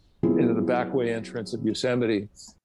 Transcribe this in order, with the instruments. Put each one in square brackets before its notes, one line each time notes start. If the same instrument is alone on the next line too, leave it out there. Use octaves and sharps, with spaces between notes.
[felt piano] F#3 B3 C4 E4 F4 G#4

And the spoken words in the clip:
into the backway entrance of Yosemite.